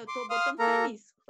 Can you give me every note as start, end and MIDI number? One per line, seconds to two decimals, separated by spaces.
0.08 0.26 84
0.08 0.26 86
0.30 0.49 77
0.30 0.49 84
0.30 0.49 87
0.30 0.49 89
0.59 0.85 58
0.59 0.85 69
0.59 0.85 70
0.59 0.85 82